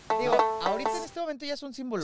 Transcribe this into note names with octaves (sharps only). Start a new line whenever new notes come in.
A3
B3
A3
G3
A3